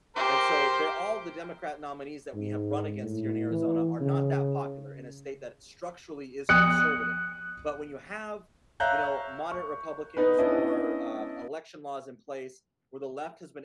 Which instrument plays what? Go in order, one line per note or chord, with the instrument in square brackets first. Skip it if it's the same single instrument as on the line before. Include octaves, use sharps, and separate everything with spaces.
[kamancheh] G4 [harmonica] A#4 C5
[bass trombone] G#2
A2
E3
C#3
[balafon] F3 B3 [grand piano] D#6 F#6 C#7
[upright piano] C#5 E5 F5 A#5 F#6 G6
C#6
B3 D#4 B4
B3 C#4 D4 E4 D#5